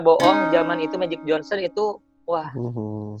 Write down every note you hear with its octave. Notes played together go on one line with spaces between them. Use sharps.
C#4 D#4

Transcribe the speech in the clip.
bohong, zaman itu Magic Johnson itu wah Mhm.